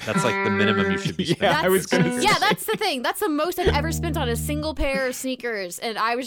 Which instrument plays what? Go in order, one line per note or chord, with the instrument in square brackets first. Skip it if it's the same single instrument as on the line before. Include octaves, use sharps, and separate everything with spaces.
[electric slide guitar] G3
[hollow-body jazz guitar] B3
[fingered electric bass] D#2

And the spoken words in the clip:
That's like the minimum you should be Yeah. I was gonna sneakers. yeah, that's the thing. That's the most I've ever spent on a single pair of sneakers, and I was